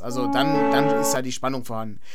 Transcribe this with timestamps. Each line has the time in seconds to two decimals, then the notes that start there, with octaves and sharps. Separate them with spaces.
0.11 C#4
0.54 A3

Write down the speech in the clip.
Also dann, dann ist da die Spannung vorhanden.